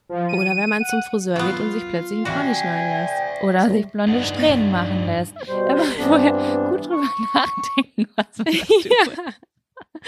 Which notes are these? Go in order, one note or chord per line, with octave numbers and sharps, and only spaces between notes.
F3
D#7
F#5
F#3 B3 F4
C3 E3 F#4 D5 E5 G5 G#5
G2 D4 D#4 B4 F#5
B2 G3 C5
G2 E3 B3 C4 D4
C#6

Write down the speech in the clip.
Oder wenn man zum Friseur geht und sich plötzlich einen Pony schneiden lässt. Oder so. sich blonde Strähnen machen lässt. Immer vorher gut drüber nachdenken, was man ja.